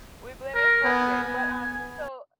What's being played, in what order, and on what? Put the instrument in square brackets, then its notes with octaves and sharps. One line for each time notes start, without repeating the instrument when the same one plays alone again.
[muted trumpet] A#4
[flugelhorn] B3 [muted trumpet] G#5
[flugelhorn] B3